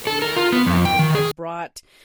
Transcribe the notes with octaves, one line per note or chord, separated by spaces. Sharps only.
A4
A#4
F4
B3
F2
G5
D#3
G#4